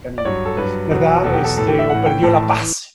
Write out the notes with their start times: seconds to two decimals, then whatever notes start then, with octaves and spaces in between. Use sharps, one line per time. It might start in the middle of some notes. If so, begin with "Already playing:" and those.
0.18 D5
0.25 G2 F#3 C#5
0.45 A4
0.57 G2 F#3 B4
0.91 E2 B2 F#3
1.23 E2 B2 F#3 A4
1.34 G4
1.44 A4
1.57 A2 E3 A4
1.68 G4
1.79 E5
1.89 A2 E3 F#5
2.06 G5
2.23 A2 E3 A5
2.56 E3